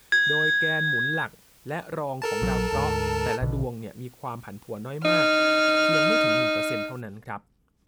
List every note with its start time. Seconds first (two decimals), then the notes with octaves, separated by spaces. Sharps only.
0.12 G#6
2.22 A4 A#4 A5
2.42 A#1 F#3
2.72 D2 G#2
3.41 A#1 B2 D3
5.05 D#4 F6